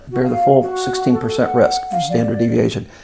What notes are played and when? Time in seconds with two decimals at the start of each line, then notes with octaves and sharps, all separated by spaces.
0.11 F#4
0.24 F5
0.61 F#4
1.13 A4
1.42 F#5
1.92 F5
2.10 D5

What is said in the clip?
bear the full 16% risk for mm-hmm. standard deviation.